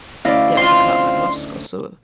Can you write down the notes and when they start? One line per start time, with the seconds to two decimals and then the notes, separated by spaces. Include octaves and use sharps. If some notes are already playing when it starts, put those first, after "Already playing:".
0.25 D2 C#4 E4 D5 D#5 F5
0.57 C4 F4 C6